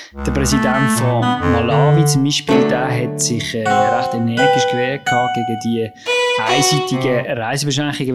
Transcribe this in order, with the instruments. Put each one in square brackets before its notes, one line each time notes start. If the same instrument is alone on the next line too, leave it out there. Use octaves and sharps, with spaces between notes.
[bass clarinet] C#2
A3
A3
A#2
B3
F2
D3
[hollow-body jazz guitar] D3 F#3 A3
[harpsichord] C4 F#4
B4 G5
F#5
[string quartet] B4
F#4
C3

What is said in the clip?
Der Präsident von Malawi zum Beispiel, der hat sich äh, recht energisch gewehrt gegen die einseitigen Reisebeschränkungen,